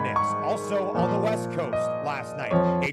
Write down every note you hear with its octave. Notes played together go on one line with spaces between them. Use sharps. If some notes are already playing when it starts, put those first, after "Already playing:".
Already playing: G#2 D#3 B5 G#6
C#6
A#2 F3
D#5
F2 F3 C#5